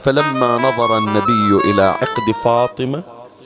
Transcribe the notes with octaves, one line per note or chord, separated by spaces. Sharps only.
D#4
D#5
E4
C#6
G3
E6
C#5
E4
A4
B5
A#4
D#5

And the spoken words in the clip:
فلما نظر النبي إلى عقد فاطمة